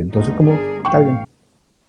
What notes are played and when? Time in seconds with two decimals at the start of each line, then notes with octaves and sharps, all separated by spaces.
0.11 D2 G2 B3 D#4
0.46 G1 D4 G#4 A#4
0.85 A1 F#2 B2 F5 G5 C#6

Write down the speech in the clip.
Entonces, como, está bien.